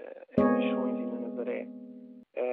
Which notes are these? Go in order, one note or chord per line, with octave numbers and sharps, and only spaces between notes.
G#3 B3 C4 G#4 C#5 D#5